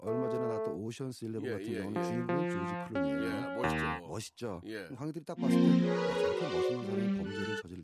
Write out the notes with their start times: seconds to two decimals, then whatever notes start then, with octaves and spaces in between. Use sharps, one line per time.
0.07 A3
1.96 F3
2.29 F3
2.95 C#4
3.64 D#2
5.35 F3 A#3 C4 C5
5.78 G#4 A#4 B4 C#5
6.30 F#4 C5 D5
6.79 G3
7.22 A4 A5 F#6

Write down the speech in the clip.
얼마 전에 나왔던 오션스 11 예, 같은 예, 경우는 예. 주인공이 조지 클룬이에요. 예, 멋있죠. 멋있죠. 관객들이 딱 봤을 때, 야 저렇게 멋있는 사람이 범죄를 저지를